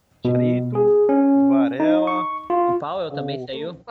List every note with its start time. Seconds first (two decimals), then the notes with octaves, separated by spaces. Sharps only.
0.25 B2
0.75 G#4
1.09 C#4
1.80 D#4
2.07 C#6
2.50 F4